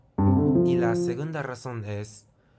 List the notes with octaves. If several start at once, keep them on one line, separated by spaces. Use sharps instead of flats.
G2
C3
D3
C3
F3